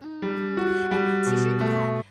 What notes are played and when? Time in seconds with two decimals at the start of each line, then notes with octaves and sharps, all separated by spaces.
0.22 G3
0.57 F#4
0.91 G3
1.26 B2
1.61 A3